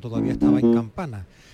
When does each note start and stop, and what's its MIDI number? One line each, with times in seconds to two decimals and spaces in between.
0.15 0.33 33
0.41 0.55 38
0.62 0.77 46